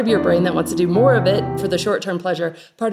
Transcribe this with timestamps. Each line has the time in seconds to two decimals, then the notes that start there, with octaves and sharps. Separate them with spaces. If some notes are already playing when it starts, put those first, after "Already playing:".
0.08 E2 D4 D5
0.37 E2
0.65 E3
0.94 C3 F#4 F#5
1.23 E2
1.37 G4 G5
1.52 E2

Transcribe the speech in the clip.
of your brain that wants to do more of it for the short-term pleasure, part